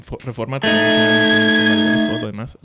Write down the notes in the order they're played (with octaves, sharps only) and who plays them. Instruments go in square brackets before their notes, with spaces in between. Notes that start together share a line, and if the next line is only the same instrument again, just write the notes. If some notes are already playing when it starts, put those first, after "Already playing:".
[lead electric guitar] A3 D#4 [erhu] G#6